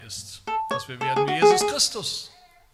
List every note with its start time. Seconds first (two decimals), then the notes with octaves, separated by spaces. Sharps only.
0.47 A4
0.71 C#5
1.01 A4
1.16 G#4
1.28 F#4
1.42 G#4
1.50 F#4
1.61 G#4